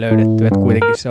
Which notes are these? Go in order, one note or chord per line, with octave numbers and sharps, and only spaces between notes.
A2
G2
A#4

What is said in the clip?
löydetty, että kuitenkin se